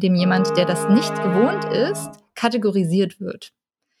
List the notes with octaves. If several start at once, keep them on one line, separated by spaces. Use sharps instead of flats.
D#3 G#3 C#4 A#4 E5 D#6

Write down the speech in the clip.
dem jemand, der das nicht gewohnt ist, kategorisiert wird.